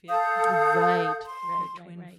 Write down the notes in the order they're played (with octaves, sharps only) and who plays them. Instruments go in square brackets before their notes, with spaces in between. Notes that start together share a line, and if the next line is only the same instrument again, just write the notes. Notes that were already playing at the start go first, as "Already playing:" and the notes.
[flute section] A4 F5 D#6 G6
C6